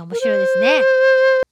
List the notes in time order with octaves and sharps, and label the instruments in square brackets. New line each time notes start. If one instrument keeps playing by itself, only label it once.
[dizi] A#4
C5